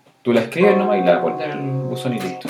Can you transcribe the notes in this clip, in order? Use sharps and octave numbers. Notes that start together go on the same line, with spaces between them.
F#3 D#4 C5 C#5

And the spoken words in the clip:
Tú la escribes nomás y la pones en el buzón y listo.